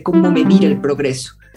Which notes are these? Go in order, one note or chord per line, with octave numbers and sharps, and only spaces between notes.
E4
D4
C4
G3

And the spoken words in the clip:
cómo medir el progreso.